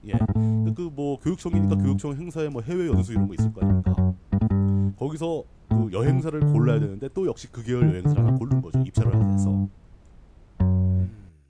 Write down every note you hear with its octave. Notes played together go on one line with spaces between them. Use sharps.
A#2
A2
G2
A2
G2
F#2
G2
A2
G2
F#2
F#2
F#2
G2
A2
G2
A2
C3
D3
D#3
D3
A#2
C3
C3
C3
A2
A#2
A2
G2
F#2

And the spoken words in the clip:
예. 그러니까 그뭐 교육청이니까 교육청 행사에 뭐 해외 연수 이런 거 있을 거 아닙니까? 거기서 그 여행사를 골라야 되는데 또 역시 그 계열 여행사를 하나 고른 거죠. 입찰을 해서. 음.